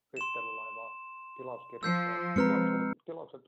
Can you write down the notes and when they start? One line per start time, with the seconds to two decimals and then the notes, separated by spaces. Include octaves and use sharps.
0.17 C6 E7
1.83 F3 E6 G6 C7
2.36 G#3 C4 B4 A#5 F6 C#7